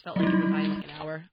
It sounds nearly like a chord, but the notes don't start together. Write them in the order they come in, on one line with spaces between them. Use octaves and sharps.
F#3 E4 G3 D#4